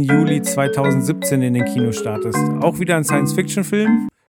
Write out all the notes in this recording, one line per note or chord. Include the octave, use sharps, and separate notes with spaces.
F#3 A3 C#4 A4
B4
C#5
A4
F#3 C#4 B4
C#5
G#3 C#4 C#5
A4
G#4
F#4
D3 A3 D4
D3 G#3 D4 E4
G#3 B3 D4